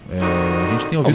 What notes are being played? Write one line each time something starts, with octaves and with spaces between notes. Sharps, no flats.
F2 D3 D#3 D#4 F#4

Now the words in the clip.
É, a gente tem O ouvido.